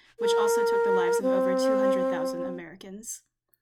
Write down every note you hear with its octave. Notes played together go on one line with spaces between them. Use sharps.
A#4
C4